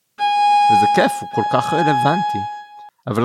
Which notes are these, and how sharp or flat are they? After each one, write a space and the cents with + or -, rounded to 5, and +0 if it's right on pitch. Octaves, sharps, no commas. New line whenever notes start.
G#5 -15
G#5 +10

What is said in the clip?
וזה כיף, הוא כל כך רלוונטי. אבל